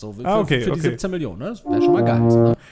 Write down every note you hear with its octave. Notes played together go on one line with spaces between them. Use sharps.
D4 F4
A#2